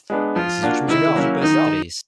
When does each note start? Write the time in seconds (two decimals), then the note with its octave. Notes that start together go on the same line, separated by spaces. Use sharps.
0.10 G#3 B3 D4
0.36 F3 F4
0.62 A#3 D4 F#4
0.88 D#3 E4
1.16 F#3 A#3 C#4
1.41 D#3 D#4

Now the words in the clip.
Esses últimos Legal, são todos de PS3.